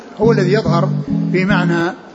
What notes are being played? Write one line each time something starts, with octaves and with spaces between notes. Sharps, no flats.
D3 G3 B3
D3 G3 B3
E3 G#3 C#4
E3 G#3 C#4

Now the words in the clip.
هو الذي يظهر في معنى